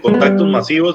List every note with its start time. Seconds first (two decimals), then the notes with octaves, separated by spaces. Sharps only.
0.08 G#3
0.14 B3
0.20 G3